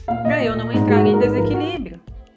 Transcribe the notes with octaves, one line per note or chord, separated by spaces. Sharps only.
A#2 F5
A#2 D#5
A#2
A#2
G#2
G#3
F#4
G#2 G#4
A#4
G#2 B4
F3 A#4
F#4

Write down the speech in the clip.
para eu não entrar em desequilíbrio.